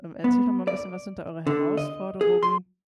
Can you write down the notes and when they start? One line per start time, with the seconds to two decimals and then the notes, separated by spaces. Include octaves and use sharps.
0.24 B3
0.68 D5
1.47 D3
1.77 D#5
2.21 G#4
2.43 C6